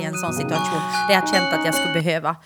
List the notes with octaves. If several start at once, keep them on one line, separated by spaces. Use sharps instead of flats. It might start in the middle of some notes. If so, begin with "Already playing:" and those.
Already playing: F#3
D#6 F#6 D#7
B2
C#3
D#3
F#3 G#5 C#6 F#6
G#5 C#6 F#6
D#4
C#4 F#6 C#7 F#7
D#4
C#4 F#6 C#7 F#7